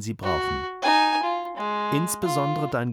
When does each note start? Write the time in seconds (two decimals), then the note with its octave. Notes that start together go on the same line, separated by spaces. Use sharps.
0.22 F#4
0.82 D#4 G#5
1.23 F4
1.56 G#3
2.22 F4